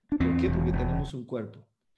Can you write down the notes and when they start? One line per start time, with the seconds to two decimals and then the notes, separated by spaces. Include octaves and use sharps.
0.12 D4
0.20 E2 C4
0.47 E1
0.73 E1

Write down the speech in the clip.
¿Por qué? Porque tenemos un cuerpo.